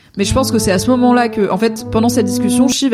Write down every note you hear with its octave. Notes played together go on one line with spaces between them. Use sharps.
G#2 A3
A3
G#2 B3